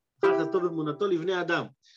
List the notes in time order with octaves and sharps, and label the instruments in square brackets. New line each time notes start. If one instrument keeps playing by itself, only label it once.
[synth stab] E4 G4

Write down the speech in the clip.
זכר חסדו ואמונתו לבני אדם,